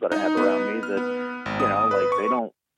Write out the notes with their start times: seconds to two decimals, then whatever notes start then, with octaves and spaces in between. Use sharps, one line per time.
0.12 D#4
0.37 B3
0.83 F6
0.97 B3
1.46 G#1
1.60 D#6
1.91 B4
2.12 C#6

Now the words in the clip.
that I have around me that, you know, like they don't,